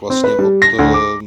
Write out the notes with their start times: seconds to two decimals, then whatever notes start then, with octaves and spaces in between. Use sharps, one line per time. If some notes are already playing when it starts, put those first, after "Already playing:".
0.10 C4
0.24 B4
0.39 G3
0.62 A#6
0.79 D2
0.94 D6